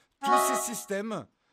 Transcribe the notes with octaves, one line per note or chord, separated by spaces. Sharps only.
C#4 F#4 D#5 E5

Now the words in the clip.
tous ces systèmes